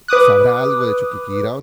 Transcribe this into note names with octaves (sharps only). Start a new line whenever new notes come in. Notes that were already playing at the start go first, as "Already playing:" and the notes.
B4 D6 D#6 F#6